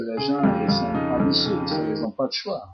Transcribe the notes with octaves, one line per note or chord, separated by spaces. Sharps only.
C#3 G#4
F4
F2 G4
F2 F4
C#3 D#4
F2
C#3
D#3 G4